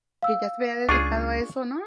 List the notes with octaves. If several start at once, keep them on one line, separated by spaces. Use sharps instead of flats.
F5 E6
C#2 D4 F4 G#4 C#6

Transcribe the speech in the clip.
Que ya se había dedicado a eso, ¿no?